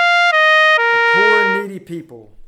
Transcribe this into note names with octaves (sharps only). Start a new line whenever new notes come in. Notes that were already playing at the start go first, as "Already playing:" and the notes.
Already playing: F5
D#5
A#4